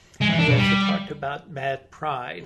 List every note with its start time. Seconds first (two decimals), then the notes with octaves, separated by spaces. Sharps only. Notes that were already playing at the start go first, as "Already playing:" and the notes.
0.21 G#3
0.30 E3
0.39 D4
0.48 B2
0.57 G3